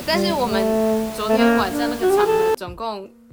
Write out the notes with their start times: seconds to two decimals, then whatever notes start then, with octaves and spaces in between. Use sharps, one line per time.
0.09 G3
0.42 A3
1.29 A3
1.38 A#3
1.69 D4
2.02 F#4
2.10 G4
2.17 G#4
2.27 A4